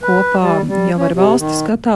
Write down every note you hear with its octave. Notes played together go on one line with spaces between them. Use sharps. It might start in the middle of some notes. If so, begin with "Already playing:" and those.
B4
G3
G3
C#4
C3
D#3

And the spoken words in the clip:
kopā jau ar valsti skatās,